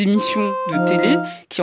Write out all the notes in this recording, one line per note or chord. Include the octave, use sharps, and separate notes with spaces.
C5
F3 D#4 F5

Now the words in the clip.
émissions de télé qui